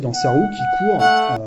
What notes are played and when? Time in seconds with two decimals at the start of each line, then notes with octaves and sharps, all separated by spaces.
0.15 F#5
0.59 F#5
0.99 A3 F#5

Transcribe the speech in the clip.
dans sa roue, qui court,